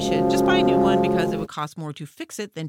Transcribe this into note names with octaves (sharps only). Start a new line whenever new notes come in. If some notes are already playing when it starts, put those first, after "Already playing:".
Already playing: F#2 C#3 F3 G#3